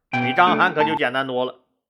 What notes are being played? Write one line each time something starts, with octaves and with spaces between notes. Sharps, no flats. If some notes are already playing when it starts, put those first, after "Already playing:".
B2 G5
A3 D4
A2 A5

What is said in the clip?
比章邯可就简单多了，